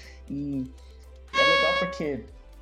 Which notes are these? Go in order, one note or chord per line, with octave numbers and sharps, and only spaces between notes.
C#5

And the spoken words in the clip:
E é legal porque